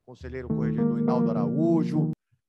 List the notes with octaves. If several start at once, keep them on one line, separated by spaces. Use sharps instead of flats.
D#2
D#3 A3
G#3 A#3
F3 A#3
D3
F3
D#3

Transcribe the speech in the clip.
conselheiro corregedor Inaldo Araújo.